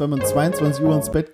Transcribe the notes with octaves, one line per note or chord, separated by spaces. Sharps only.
C#5
G2 D#3 G#3 C5
C#5
C5
C#5
G2 D#3 F#3 A3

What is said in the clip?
wenn man 22 Uhr ins Bett